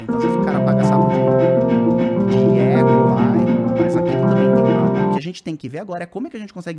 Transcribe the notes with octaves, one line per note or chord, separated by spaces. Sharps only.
A#3
F3
G3
C3
G3
D3
F3
C3
C4
F3
A#3
A#2
F3
A#2
G3
C3
F3
C3
A#3
A#2
G3
A#2
F3
A#2
C4
F3
F3
C3
G3
C3
A#3
F3
G3
D3